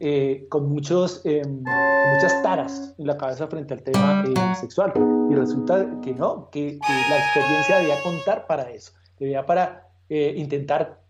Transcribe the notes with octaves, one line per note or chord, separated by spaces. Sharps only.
C#4 F#4 C5 A5
G3
F#3
B3 D#4 G#4
A#4 G#5 D#6
C#5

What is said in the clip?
con, muchos, em, con muchas taras en la cabeza frente al tema sexual y resulta que no, que, que, la experiencia debía contar para eso, debía para intentar